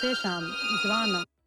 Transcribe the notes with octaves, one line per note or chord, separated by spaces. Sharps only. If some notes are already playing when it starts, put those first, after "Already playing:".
Already playing: F6 G6
D#6 F6